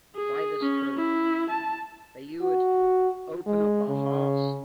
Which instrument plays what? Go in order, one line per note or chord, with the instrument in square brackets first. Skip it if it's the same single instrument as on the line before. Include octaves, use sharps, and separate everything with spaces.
[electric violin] G#4
C#4
E4
A5
[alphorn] F#4
G#3
C#3